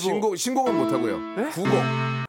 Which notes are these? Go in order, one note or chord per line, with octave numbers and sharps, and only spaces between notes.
A3 E4
C3 A3